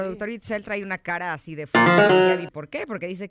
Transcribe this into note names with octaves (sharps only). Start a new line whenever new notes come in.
A#2
F3
G#3
F#3